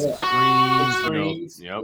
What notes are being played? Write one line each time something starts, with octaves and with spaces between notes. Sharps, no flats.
F#4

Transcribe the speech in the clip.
Some Yeah. screens, Screens, you know.